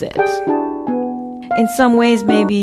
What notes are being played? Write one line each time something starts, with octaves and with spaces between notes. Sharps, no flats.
G4 G#4 D5 G5
D4 E4 F#4 G#4 A5
B3 G#5
F5
A#4
D4 D#4 F#4 F#5